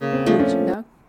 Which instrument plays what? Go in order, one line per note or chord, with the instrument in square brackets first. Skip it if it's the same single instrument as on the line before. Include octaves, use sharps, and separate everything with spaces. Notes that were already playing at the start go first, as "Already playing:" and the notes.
Already playing: [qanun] C#3 [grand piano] A#3
[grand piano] C4
[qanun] F3 A3 D4
[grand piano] C#4